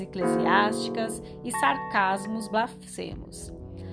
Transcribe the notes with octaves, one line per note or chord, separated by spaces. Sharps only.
A#3 E4 F#4 G#4 C5
A5 C#6 A#6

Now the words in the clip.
eclesiásticas e sarcasmos blasfemos.